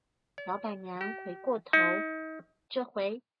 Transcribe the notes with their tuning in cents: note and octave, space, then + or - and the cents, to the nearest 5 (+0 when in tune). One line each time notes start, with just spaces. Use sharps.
D5 -45
G4 -35
D#4 +35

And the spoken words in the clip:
老板娘回过头，这回